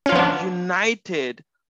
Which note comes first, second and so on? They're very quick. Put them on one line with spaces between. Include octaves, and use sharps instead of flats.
C#4 F4 F3 B3 D4